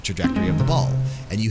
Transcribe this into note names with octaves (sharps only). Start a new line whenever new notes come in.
C4
G#3
D#3
C3